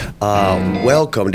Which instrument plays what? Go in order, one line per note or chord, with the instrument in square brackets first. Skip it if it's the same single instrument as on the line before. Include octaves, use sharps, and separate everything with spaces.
[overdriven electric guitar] F#2 [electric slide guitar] D#3 B3
[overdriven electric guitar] F5